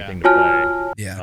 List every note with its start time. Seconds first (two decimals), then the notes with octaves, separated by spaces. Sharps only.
0.24 F4 F#4 C#5 G#5 A5 F6